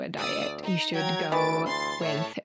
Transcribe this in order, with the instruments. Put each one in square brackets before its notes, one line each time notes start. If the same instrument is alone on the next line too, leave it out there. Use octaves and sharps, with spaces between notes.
[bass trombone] D2 [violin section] D5 D#6 E6
[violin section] D#4
[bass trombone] F#3 [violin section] G5 A#5 G#6
[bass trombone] D2 [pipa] E3 [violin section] A6 D7
[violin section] C6 A6 C7
[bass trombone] A2 [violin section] C#5 E5 A5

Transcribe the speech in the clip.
a diet. You should go with